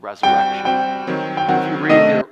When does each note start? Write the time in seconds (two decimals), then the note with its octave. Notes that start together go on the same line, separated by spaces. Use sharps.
0.23 G3 C4 F#4 G5
0.65 G3 C4 F#4 G5
1.07 D#3 F#3 C4
1.37 G5
1.48 D#3 F#3 C4 F#5
1.89 C3 D#3 A3 D4 D#5